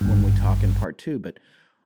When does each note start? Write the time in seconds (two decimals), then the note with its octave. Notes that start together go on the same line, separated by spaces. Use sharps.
0.01 G#1 G2